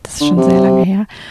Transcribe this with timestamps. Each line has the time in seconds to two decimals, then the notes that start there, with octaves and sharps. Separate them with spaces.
0.21 D3
0.37 C3